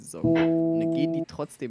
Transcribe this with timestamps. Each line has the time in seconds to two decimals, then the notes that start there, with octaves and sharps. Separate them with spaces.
0.24 E3